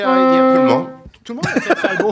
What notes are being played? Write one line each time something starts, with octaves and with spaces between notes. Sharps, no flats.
C4